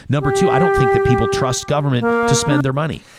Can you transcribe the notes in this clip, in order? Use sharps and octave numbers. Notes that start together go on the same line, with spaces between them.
G4
A#3
D4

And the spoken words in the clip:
Number two, I don't think that people trust government to spend their money.